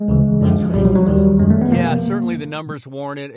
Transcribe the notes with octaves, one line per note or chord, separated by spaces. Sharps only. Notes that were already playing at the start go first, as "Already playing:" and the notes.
Already playing: G#3
D2 C#3 E3
F#2 D3 F3
C2 A#2 F3 G3
F#3
F#3
D#2 D#3 G3
F#2 D#3 G#3
A3
B3
C3 F3 A#3